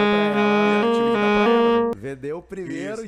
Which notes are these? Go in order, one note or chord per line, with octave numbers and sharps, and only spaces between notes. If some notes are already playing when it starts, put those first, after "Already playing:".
Already playing: G#3
G#3
A#3
G#3
A#3